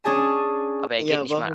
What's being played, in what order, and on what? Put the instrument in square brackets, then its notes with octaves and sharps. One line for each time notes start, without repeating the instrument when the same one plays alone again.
[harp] C#4 D4 G#4 G#5 A5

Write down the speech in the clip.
Aber er geht Ja, nicht mal warum?